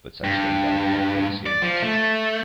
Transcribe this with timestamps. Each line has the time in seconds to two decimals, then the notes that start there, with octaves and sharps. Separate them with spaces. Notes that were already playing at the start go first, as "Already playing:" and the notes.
0.24 G2
1.46 D5
1.62 F3
1.82 A3